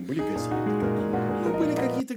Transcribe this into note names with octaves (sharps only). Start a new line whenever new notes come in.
D#4 G#4
A#2 G#4
D#4 F#4
G#3 G#4
A#2 A#4
A#2 G#4
A#2 F#4
A#2 G#4
F3 A#4
D#5
A#2 D5
B3 D#5